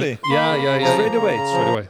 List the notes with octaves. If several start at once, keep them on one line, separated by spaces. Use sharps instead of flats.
C6
A#3 B5
C#3
C#3
F3 A#5
A#3
C#3
C#3
F3